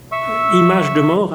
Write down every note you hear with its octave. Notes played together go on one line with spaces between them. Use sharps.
E5 C#6 E6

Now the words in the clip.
image de mort.